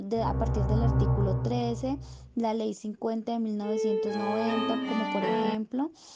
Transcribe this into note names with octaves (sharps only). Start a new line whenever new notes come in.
C2 B2
A4
A2 G#5
B3 C4 G#4 D#5
G3 D4 D5
E3 A3 A#3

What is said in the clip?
a partir del artículo 13, la ley 50 de 1990, como por ejemplo